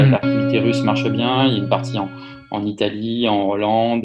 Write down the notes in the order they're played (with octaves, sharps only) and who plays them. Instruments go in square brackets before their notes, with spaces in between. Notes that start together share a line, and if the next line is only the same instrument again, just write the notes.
[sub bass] B2 [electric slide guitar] C#4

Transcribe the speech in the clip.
L'activité russe marche bien. Il y a une partie en, en Italie, en Hollande.